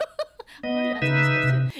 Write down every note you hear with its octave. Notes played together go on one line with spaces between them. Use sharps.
B3 D#5
C#3 D#4 B4 E5
C3